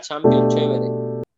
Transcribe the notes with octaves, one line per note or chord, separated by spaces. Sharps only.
B2 A3 D4 G4